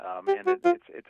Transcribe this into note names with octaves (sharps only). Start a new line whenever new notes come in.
G4
F#4
F4